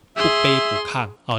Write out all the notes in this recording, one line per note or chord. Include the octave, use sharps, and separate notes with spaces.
G#4 E5 C6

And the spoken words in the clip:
不卑不亢啊！